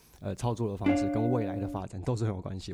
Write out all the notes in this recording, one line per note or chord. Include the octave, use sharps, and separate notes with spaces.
D4 C#5 F5